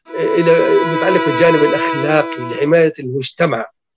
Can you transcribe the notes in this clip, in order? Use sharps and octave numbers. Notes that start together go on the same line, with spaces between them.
E4 B4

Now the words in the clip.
إلى متعلق بالجانب الأخلاقي لحماية المجتمع